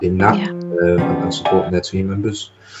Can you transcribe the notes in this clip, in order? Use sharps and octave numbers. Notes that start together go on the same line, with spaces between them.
F3
D#3 F3 G3 A#3 B3 C#4
G4 D5 E5 F#5 G#5